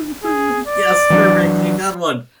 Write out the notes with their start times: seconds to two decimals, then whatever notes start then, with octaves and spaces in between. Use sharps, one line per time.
0.24 G#4
0.67 D5
1.10 E3 F#3 D4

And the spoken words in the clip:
yes, perfect. We found one.